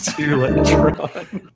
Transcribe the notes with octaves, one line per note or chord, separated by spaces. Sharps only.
A5
D2 E3 G3 A3 D4 D#4